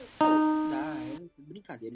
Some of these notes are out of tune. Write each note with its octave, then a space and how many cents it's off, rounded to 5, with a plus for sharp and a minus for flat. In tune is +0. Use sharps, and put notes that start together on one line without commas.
D#4 -15